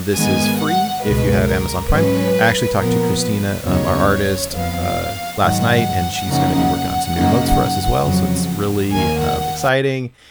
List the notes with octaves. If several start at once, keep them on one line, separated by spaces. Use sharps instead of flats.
G#2 D#3 G#3 B3 G#5
F#5
C#2 B2 G#3 B4
A#4
G#2 F#3 C#4 B4
A#2 F3 B3 A#4
B4
D#2 C#3 F#3 B3 D#4 C#5
F2 F3 B3 F5
G#2 D#3 F#3 F#5
F#2 C#3 F3 A#3 D#4
F#2 C#3 F#3 A#3 D#4
F2 C#3 F#3
D#2 D#3 A#3 G#5
F#5